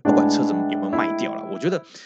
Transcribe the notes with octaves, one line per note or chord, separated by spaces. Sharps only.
A2 G#3 B3 D4
E4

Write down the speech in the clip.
不管车子有没有卖掉了，我觉得